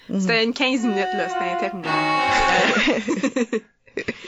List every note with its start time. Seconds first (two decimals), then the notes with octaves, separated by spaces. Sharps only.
0.81 F#4
1.30 F4
1.84 D#3 C#4 F#4
2.17 C4